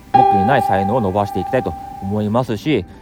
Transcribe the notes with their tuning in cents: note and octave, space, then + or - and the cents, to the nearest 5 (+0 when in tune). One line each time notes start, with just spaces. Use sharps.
G4 +0 G#5 -35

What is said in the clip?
僕にない才能を伸ばしていきたいと思いますし、